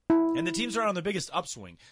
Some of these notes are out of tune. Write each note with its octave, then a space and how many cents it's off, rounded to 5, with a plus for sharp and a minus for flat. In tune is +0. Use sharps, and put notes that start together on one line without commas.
E4 -5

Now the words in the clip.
And the teams are on the biggest upswing.